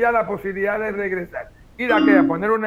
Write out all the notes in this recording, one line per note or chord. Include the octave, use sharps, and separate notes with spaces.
C#4 D#4 F4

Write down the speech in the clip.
ya la posibilidad de regresar. ¿Ir a qué? A poner una